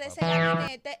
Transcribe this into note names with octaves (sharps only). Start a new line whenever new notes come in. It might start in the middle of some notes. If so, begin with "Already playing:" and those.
E3